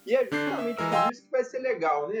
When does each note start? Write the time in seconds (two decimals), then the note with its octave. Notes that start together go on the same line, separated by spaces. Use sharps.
0.31 D3 D4 G6 C7
0.47 C#4
0.59 E5
0.78 E3 G#3 A#4 E6
0.92 D#5 F5 G5 G#5 C6 E6